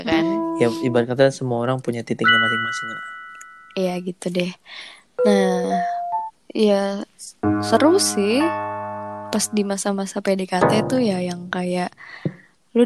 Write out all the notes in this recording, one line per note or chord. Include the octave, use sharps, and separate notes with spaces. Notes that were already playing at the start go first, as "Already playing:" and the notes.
E4
E6 F#6 B6 F#7
B4
F5
A5
G#2
D#5 A5 C#6
C#2 A#2 D#3 F3 G#3 B3